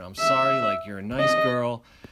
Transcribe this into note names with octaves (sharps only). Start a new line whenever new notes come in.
E5
D#5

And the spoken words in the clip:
I'm sorry. Like you're a nice girl.